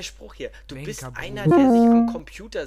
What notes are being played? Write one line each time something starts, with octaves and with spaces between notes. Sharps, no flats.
D#3
F4
C#4
C4
A#3